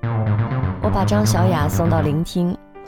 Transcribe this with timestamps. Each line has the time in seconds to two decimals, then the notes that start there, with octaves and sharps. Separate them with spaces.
0.03 A#2
0.15 A2
0.26 G#2
0.38 A#2
0.51 C3
0.63 F#2
0.83 F#2
0.88 G2
1.00 G#2
1.12 G#2
1.24 A2
1.37 A2
1.48 B2
1.61 F#2
1.73 G2
1.85 G#2
1.97 G2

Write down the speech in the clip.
我把张小雅送到聆听，